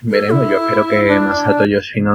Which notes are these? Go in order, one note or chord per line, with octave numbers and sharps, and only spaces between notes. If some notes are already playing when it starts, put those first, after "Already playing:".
A4
E4
D4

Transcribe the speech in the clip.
veremos, yo espero que Masato Yoshino